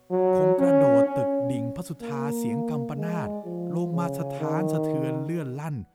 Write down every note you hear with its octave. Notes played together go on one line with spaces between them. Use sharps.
F#3
C#4
C#4
A#3
G#3
F3
C#3
D#3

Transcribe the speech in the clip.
คงกระโดดตึกดิ่งพระสุธาเสียงกำปนาตลงมาสถานสะเทือนเลื่อนลั่น